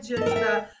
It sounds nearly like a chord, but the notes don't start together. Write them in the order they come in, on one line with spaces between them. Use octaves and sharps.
A4 D#5 A#4 G5 E5